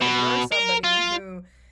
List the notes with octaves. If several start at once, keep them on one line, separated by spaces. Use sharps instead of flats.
B2
A#4
F4